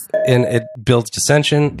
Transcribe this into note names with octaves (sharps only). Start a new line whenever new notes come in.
D#5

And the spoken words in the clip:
And it builds dissension.